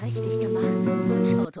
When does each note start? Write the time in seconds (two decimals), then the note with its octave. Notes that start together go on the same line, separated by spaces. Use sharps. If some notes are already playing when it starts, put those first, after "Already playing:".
Already playing: A#2
0.16 A3
0.39 A3
0.62 F#3
0.86 F#3
1.09 A#3
1.29 A#2